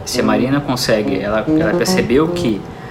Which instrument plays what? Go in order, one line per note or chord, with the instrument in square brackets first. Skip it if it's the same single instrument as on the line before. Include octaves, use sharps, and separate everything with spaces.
[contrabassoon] B2
C3
C#3
D#3
E3
F3
F#3
F3